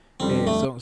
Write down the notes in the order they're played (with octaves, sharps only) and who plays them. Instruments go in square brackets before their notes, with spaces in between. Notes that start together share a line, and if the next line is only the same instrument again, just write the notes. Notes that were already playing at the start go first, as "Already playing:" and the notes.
[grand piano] F2 D3 G3 D4 [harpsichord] C4
[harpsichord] A3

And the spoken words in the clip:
eh, son,